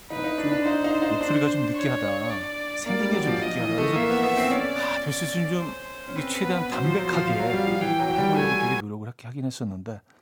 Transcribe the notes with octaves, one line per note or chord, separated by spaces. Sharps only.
D#4 B4
D#4
D4
D4
D#4 C5
D#4
D#4
D4
C#5
D5
A#3 D5
G3
F#3
F3
F3 D#5
E3
A3
A#3 E5
B3
B3
C4
C#4 D5
D5
C5
C#4
C4 B4
B3
F#3 C5
F3
F#3
F3
F3 F5
F#3
G3
F3
E3 G5
F#3
G3
A3 G#5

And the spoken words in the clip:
예, 좀 목소리가 좀 느끼하다. 생긴 게 좀 느끼하다. 그래서, 아, 될수 있으면 좀 이게 최대한 담백하게 해보려고 되게 노력을 하긴 했었는데,